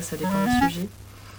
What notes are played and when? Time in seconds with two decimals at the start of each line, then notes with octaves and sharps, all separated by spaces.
0.23 F#3
0.30 G3
0.46 B3
0.61 C#4